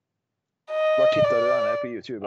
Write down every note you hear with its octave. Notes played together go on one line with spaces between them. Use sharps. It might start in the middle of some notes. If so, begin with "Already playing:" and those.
D#5
D5